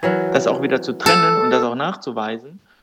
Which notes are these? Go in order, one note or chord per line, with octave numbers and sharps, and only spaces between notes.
E3 F#3 A#4
A4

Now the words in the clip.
das auch wieder zu trennen und das auch nachzuweisen.